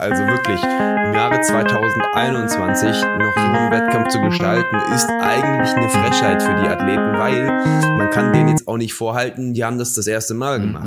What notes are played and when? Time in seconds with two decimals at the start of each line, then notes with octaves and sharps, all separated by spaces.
0.11 C4
0.28 C5
0.45 F4
0.63 C4
0.80 G#3
0.97 G#4
1.15 G#4
1.31 D#4
1.49 G#3
1.66 C5
1.83 C5
2.00 G#4
2.17 A#3
2.34 A#3
2.51 D#4
2.68 C4
2.86 G#3
3.03 C5
3.20 C5
3.37 G#4
3.54 A#3
3.71 A#3
3.88 F4
4.05 C4
4.23 F3
4.40 F3
4.57 C5
4.74 G#4
4.91 A#3
5.09 A#3
5.25 G#4
5.43 D#4
5.59 C4
5.77 C5
5.94 G#4
6.11 C4
6.28 G#3
6.46 C5
6.62 F4
6.80 C4
6.97 G#3
7.14 A#4
7.31 D#4
7.48 C4
7.65 D#3
7.83 C5
8.00 D#4
8.17 G#3
8.34 D#3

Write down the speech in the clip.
Also wirklich im Jahre 2021 noch mhm. so einen Wettkampf zu gestalten, ist eigentlich eine mhm. Frechheit mhm. für die Athleten, weil man kann denen jetzt auch nicht vorhalten, die haben das das erste Mal mhm, gemacht.